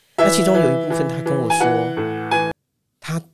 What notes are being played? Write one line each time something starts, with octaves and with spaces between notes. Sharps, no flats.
E3 E5
E3
E3
E3
G#5
E3 F#5
A2
E3 G#5